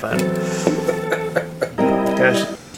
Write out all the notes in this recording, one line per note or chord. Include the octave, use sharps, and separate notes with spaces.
E2 F#3 C4 A4
G3 C4 E4 A#4 D#5 A#5